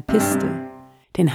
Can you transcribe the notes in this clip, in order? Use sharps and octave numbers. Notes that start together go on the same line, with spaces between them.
C3
G2
C3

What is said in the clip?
Piste den